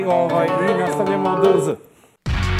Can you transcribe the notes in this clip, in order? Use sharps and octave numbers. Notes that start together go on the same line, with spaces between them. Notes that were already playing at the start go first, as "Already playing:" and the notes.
Already playing: F3 A#3
C3
D3 D5
C#5
F#3
A#4
A#3 A4
D3
D3
F#3
G4
A#3 G#4